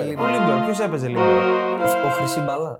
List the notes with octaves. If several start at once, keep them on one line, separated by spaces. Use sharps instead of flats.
A3 F4 D#5 F5 C6
F#3 A#3 F#4 A#4 C5 D#5
E4 C5 F5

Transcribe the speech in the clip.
λίμπερο. Ο Λίμπερο. Ποιος έπαιζε Λίμπερο; Αυτ- Ο Χρυσή Μπαλά,